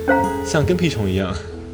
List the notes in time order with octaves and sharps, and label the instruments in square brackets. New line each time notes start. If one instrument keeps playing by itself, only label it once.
[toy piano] C#4 C5 F5 A#5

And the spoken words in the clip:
像跟屁虫一样，